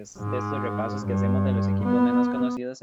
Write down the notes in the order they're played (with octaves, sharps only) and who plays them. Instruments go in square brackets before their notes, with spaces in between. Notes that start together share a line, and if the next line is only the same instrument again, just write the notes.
[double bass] G#2
G2
B3